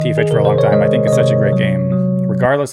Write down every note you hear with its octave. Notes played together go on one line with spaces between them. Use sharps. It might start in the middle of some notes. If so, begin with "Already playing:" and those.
Already playing: D#3 D#5
G#4
C3 A#4
C5
C#5
G#3 D#5
D#5
C3 C#5
F#3
F#3